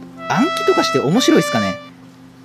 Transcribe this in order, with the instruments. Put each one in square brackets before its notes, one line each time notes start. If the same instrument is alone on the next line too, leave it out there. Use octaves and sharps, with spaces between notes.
[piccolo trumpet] E5
D5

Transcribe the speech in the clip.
暗記とかして面白いですかね？